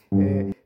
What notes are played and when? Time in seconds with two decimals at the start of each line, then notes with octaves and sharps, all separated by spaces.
0.12 G2